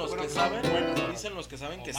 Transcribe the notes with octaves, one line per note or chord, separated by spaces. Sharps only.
G4 A4
C#4 B5
F1 D3 C4 F4 B4
D4 E4 F#7
A4 C#5 D#5